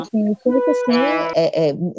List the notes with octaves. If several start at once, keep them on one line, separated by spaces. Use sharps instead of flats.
B4
E3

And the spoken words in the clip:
assim, isso assim é, é,